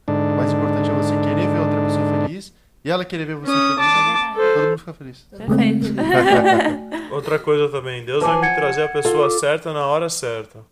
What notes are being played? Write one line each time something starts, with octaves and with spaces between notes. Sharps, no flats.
G#2 D3 D4
C#4 D#6
A5 D6
A4 C5
C#3 G#3 A3 C4
A3 F#4 D5 G5 G#5
F3 B4 G#5 A5 D6
F#5 G#6 C#7
F4 A4
D6